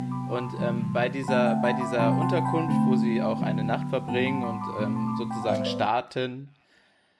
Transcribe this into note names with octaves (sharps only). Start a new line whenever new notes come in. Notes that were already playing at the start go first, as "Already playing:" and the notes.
Already playing: C3 F#3 B3 G5 B5
B5 D6
A5 C6
C3 E3 G3
B5
D3 A3 C4 F#5 A5
E5 G5
G5 B5
B5 D6
C3 F#3 C4 A5 C6
G5
F#5 A5
A5
G5 B5
D3 A3 C4
D3 F#3 B3
A2 G3 B3 F#5 A5
A5 C6
B5 D6
B5 D6
C6
B2 A3 C4 B5 D6
A5 C6
D6
A5 C6
G5 B5
F#5
A2 G3 B3 C5 E5
B4 D5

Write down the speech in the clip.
Und ähm, bei dieser bei dieser Unterkunft, wo sie auch eine Nacht verbringen und ähm, sozusagen starten,